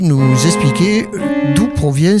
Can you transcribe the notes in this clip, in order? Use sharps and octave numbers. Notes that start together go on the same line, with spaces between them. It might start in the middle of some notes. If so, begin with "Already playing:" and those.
B2 G#3 A#3 G#4 C5
C#4 D4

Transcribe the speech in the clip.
nous expliquer d'où provient